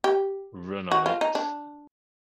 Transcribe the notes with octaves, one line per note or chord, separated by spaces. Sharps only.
G4
F#4
F4
D#4
D4